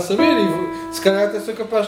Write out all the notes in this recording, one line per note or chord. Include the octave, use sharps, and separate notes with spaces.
E4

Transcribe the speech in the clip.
saber e vou, se calhar até sou capaz